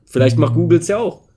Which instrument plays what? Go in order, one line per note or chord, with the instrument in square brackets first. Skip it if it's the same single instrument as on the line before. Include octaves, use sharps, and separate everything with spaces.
[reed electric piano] A#2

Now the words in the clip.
Vielleicht macht Google es ja auch.